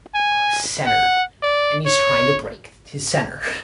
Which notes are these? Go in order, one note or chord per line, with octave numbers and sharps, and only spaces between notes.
G#5
F#5
D5
C#5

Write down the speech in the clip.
centered. And he's trying to break his center.